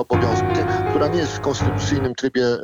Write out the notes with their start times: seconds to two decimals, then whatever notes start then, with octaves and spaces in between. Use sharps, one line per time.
0.13 G#1 F#2 D#3 F4
0.31 F#4
0.50 F4
0.68 F#4
0.86 G#4
1.60 G#1 F#2 D3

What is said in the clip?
obowiązki, która nie jest w konstytucyjnym trybie